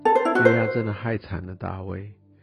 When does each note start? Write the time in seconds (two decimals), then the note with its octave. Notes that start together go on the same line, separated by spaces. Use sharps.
0.05 A4
0.15 C5
0.25 E4
0.35 F#4
0.45 C5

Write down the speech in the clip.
约押真的害惨了大卫，